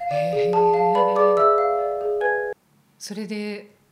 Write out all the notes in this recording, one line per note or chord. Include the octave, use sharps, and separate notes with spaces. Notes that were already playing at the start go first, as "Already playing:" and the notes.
Already playing: F5
D5
G#4
G#4 A5
F5 A5
B4 D5 B5
G#4 D5 D6
G#4 E5 E6
F5
D5
G#4
B4 G#5 G#6